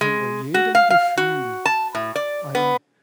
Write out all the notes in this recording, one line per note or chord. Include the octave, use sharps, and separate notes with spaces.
G#3
F#4
F5
F5
F#4
A5
A2
D5
B3